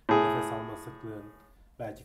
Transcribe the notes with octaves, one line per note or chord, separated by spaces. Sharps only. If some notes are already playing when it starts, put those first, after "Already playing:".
A2 G#4